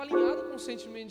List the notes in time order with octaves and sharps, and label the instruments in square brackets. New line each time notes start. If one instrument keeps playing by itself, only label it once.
[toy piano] D#4 F4 G4 G#4 C5